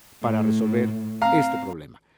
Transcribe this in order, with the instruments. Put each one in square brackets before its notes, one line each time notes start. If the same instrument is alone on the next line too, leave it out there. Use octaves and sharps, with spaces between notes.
[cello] A2
[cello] C4 [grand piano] F5 A#5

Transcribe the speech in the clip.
para resolver este problema.